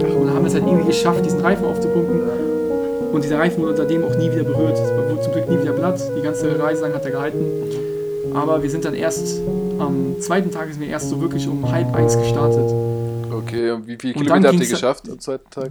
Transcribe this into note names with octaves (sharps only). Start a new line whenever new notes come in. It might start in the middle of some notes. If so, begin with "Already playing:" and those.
Already playing: D#3 F3 F#3 G#4
C#3
F#3
G#3 C#5
B4
A#3 A#4
F3
F#3
A#3
A#3
B3
D#4
C#4
B3
A#3
G#3 B4
B2
B4
A#2 C#5
B4
C#5
C#3 B4
B4
C#5
C#5
B4
D#3
C#5
B4
A#4
D#3 G#4
C#3
F3
F#3
F3
C#3
C#3
B2
A#2
A#2